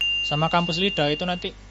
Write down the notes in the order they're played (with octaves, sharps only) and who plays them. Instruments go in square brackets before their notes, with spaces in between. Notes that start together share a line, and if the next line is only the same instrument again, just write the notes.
[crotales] F7